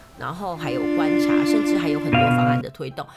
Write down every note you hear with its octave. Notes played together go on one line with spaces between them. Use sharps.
D4 F4
B2 F5